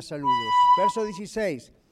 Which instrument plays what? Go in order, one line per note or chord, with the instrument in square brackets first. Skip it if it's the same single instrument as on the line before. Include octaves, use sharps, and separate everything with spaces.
[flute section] B5